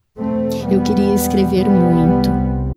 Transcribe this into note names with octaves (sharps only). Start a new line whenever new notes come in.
E2 B2 A3 C4
G3 B3
G3 B3
C2 C3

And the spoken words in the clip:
Eu queria escrever muito,